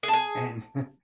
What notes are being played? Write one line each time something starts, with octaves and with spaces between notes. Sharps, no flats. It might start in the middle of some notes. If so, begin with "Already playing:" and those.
G#4
A5
G#4